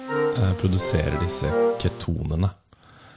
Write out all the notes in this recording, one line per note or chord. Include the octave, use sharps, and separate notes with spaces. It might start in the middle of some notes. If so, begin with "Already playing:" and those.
Already playing: C4
D3 A#4 A#5
A#3
F2
C3 C5 C6
G3
E4 E5
G3
C5
A#2 A#3 A#4
A#2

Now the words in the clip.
eh, produserer disse ketonene.